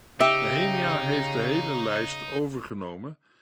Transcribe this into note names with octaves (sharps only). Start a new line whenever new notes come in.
C#3 D#4 G4 E5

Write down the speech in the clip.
Nehemia heeft de hele lijst overgenomen